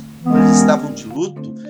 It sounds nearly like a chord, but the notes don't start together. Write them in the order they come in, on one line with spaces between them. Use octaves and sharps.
E3 B3 G#3 A#4 C#4